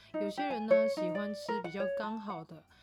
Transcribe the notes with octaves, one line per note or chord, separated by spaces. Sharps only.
D#4
G4
G#5
C#5
D#4
D5
A#4
F#5
C#5
A5
F#5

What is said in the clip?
有些人呢喜欢吃比较刚好的，